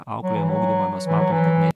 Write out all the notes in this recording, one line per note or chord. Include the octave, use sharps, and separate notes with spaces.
F#3
E3
F#3
E3
F#3
E3